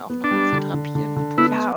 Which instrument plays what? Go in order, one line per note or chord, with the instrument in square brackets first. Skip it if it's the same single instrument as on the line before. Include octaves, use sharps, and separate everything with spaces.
[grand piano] B3
[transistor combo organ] D4
[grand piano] G3
D3
D3
D3
D3
[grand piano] B3 [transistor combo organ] E4